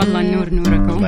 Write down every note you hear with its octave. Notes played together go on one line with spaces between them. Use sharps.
G#3
G2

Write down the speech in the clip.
والله النور نوركم. الله